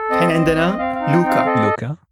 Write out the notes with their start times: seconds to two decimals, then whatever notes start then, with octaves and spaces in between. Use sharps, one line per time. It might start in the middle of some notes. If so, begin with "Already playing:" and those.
Already playing: A4
0.11 C4 D#5
0.33 C4
0.55 C4
0.79 C4 F5
0.95 F5
1.01 D#4
1.12 G5
1.24 C4
1.29 F5
1.46 A4 D#5